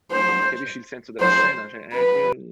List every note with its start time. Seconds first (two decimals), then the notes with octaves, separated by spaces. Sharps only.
0.12 C5
1.20 C5
1.93 B4